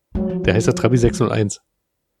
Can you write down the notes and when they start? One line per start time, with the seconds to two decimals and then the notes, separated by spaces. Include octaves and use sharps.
0.15 F#3 G#3
0.30 F3
0.44 F3 G3
1.03 G#3